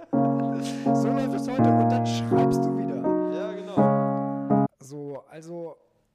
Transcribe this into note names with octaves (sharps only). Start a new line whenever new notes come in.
C#3 A#3 C#4
C#3 A#3 C#4
A#2 A#3 D#4
C#3 F#3 A#3
F#3 D#4
C#3 G#3 C#4
C#3 G#3